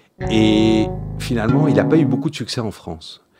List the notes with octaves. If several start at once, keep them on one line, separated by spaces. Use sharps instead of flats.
G#1 C3 F#3
B2 D3 D#3 A3 C#4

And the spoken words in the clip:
Et finalement, il n'a pas eu beaucoup de succès en France.